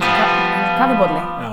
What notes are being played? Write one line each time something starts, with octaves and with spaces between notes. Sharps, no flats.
F3 G3 B3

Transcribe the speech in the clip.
eins og, ka eins og kaffibóli